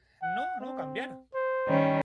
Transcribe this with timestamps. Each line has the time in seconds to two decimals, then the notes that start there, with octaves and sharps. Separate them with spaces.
0.22 F#5
0.60 C4
1.34 C5
1.68 D#3 G3 C#4